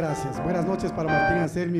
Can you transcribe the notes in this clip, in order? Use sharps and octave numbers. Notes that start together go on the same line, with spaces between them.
G4 A4 G5
A1 C4 F4
A#1 D#4 G5